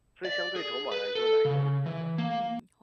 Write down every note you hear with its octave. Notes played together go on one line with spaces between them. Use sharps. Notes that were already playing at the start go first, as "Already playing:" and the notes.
D5
G#4
B4
A4
C#3
E3
A#3